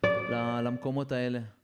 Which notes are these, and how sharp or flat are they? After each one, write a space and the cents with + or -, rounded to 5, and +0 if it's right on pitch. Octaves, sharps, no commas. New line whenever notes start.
D5 -20